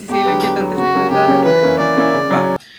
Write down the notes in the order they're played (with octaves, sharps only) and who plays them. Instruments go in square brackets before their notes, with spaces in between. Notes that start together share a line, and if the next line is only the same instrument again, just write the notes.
[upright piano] E2 [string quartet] G4
[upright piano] D3 F#3 B3
E2
D3 F#3 B3
[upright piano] C#3 [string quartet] F#4
[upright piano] F#3 A#3 C#4
[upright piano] C#3 [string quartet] G4
[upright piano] F#3 A#3 C#4
[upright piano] E3 [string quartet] B4
[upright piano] A#3 C#4 E4
[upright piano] E3 [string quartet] D5
[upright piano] A#3 C#4 E4
C#3
F#3 C#4